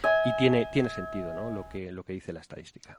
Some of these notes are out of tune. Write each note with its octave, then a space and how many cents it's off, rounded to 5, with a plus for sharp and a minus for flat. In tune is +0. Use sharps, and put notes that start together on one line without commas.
E5 -40 G#5 +0